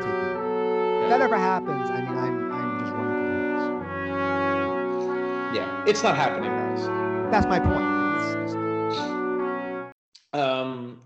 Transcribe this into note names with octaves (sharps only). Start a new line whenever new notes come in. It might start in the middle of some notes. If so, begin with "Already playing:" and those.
Already playing: B2 F#3 G4
B2 F#3 A4
B2 F#3
G4
B2 F#3 E4
D4
B2 F#3 D4
F#2 E3 C#4
B2 F#3
C#4
G2 F#3
C#4
A2 F#3 B3
A3
G2 F#3 B3
D4
A2 E3
A4
B2 F#3 D4
C#4